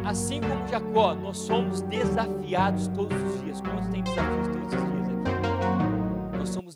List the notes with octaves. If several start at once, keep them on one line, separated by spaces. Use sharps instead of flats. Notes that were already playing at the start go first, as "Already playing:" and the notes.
Already playing: A1 G2 F#3 A#3 A#4
D2 D3 F#3 A3 A4
F#2 D#3 F#3
F#2 D#3 F#3 G3 G4
A4
D#2 D3 F#3 G3 G4
G1 G2 D#3 F#3
C2 C3 F#3 G3 G4
A1 A2 F#3
C5
D#2 D#3 F#3 A#3 A#4
C2 C3 D#3 F#3
F#2 D#3 F#3 C4 C5
A#3 A#4
F#3 F#4
A1 A2 D#3 F#3 D#4
C2 A#2 F#3